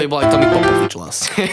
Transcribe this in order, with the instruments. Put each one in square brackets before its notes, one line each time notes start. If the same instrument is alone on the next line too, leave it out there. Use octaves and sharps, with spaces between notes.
[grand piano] A2 E4
E4
F4
F3
G4